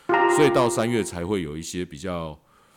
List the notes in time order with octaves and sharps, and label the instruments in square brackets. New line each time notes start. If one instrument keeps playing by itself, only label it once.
[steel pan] F4 G4 A#5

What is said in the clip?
所以到三月才会有一些比较